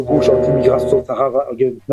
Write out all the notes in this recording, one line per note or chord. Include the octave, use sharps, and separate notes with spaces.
D#2 B2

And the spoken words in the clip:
gauche anti-immigration,